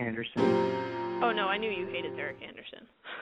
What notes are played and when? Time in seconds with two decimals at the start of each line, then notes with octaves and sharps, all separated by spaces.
0.37 F#2 A#2 F#3 G3 A#3 C4